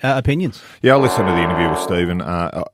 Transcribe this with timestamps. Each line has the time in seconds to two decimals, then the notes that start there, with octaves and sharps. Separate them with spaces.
0.95 F#2 A2 D3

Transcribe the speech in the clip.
uh, opinions. Yeah, I listened to the interview with Stephen. Uh,